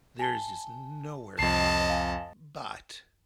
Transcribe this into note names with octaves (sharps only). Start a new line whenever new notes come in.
G#5 A5 G7
C2 F2 D#5 A5 C7
F5 G#5